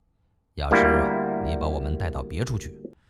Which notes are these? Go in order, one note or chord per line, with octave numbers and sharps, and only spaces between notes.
D2 G3 A#3 E4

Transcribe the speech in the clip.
要是你把我们带到别处去，